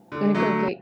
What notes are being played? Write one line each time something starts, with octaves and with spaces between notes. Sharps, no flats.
D3
F#3 A3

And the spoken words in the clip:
único en que